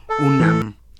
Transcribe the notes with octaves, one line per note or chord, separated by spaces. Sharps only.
A4
E3